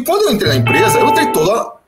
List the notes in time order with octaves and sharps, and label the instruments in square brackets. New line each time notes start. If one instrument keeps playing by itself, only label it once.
[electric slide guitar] A#2 D#5 E5
[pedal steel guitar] A4 [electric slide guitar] A#4 G5 G#5
[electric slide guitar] B3 C#4 G4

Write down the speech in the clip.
quando eu entrei na empresa, eu entrei toda